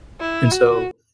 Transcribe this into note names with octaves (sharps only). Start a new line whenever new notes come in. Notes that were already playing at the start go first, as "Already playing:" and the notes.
E4
F#4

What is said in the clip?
And so